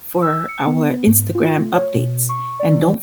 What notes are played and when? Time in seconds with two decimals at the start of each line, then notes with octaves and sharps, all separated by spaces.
0.22 E6
0.48 C#7
0.67 B3
1.07 G#2
1.35 F4
1.59 A3
1.75 C#5
1.95 B2
2.29 C#6
2.60 D5
2.71 E3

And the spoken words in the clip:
for our Instagram updates. And don't